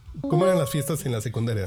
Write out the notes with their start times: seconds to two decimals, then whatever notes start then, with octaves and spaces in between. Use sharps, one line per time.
0.24 C#4
0.32 F4
0.41 C#5